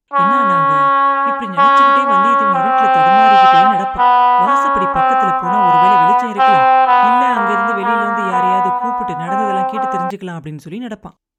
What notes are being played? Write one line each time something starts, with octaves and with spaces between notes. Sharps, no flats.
C#4
C#4
C#4
C4
B3
C#4
C4
B3
C4
B3
A#3
A#3
B3
B3
C4
C4